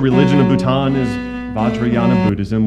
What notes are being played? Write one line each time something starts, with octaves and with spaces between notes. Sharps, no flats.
F#3
B3
A3
F#3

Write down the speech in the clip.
religion of Bhutan is Vajrayana Buddhism,